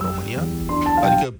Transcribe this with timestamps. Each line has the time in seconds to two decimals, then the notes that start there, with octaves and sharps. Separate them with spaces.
0.01 G3 E6
0.36 E2
0.69 D4 C6
0.86 A5
0.97 F5
1.03 G3 G5